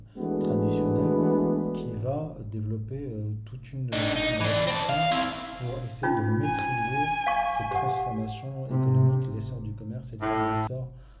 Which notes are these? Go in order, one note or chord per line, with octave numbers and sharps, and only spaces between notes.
E3 G#3 A3 B3 D4 F#4
D3 D#4
D#4
E3 D4
C4 A5
F5
C4 E4
C#4 D#4 F4
G#5
F5 C#6
G4 F#5
C3
A2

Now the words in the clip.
traditionnel qui va développer toute, une, toute une réflexion pour essayer de maîtriser cette transformation économique, l'essor du commerce et l'essor